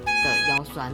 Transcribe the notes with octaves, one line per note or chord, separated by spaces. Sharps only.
G#5